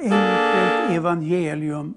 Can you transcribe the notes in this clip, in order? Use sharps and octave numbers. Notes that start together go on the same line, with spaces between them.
A#3 D4 G#4 A4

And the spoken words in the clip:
enkelt evangelium